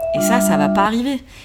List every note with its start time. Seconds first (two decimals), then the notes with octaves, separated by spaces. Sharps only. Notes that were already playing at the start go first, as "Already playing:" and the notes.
Already playing: E5
0.15 G3 D4 F4